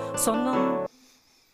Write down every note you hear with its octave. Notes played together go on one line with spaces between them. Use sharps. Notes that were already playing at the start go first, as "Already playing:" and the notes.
Already playing: A2 E3 A3 C4
D4
D4
D3 F#3 A3 E4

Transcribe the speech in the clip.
sondern